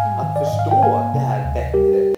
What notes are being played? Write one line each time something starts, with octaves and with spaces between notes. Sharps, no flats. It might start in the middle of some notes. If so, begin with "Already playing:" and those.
Already playing: G#2 F5 G#5
D#3
D5
D#5
G#2
F5
G5
A#3 F5 G#5
C3
D2
G3 G4 A#4